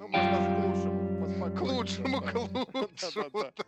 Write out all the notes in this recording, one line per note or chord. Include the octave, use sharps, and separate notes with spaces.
F#2 G3 F4 G4 F5 G5